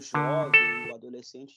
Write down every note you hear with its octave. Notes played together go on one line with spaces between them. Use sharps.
D3
A4